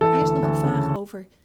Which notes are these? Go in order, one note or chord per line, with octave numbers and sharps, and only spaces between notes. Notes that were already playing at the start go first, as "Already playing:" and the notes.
E3 A4
D2
D2
C#3